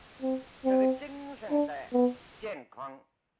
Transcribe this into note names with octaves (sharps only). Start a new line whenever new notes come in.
C4
C4
D4
B3